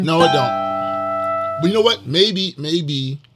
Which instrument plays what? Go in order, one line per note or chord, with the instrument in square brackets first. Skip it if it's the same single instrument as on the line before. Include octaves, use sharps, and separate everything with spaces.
[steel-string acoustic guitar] G2 G5 G#5 [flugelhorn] E5